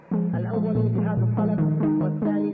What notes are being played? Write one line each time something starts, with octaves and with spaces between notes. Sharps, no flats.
F3 G#3
A#2
F3 G#3
A#2
F3 G#3
A#2
F3 G#3
D#3
G#3 D#4
D#3
G#3 D#4